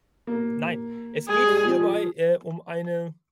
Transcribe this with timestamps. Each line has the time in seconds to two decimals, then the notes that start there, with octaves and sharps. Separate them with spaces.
0.27 A#3
1.28 G#3 G#4
1.46 G3
1.63 F3
1.79 F3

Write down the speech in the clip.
Nein, es geht hierbei äh, um eine